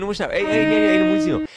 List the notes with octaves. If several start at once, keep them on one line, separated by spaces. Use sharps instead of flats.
D#4 D#5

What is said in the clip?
Nur schnell. Ey, ey, nein, nein, einen muss ich noch.